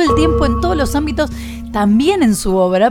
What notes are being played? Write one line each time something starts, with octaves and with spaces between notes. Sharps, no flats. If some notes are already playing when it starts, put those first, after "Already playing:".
C#2 G2 A#3 A#4 C#6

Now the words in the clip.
el tiempo en todos los ámbitos, también en su obra,